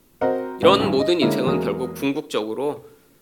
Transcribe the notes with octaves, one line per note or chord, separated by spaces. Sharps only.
C4 F#4 A#4 C5 D#5 F#5
C#2 A2 B4 D#5
G#1 G2
D#5
D3 G#3 A#3 C#4 E4
E2 F#3 G#3 A#3 D#6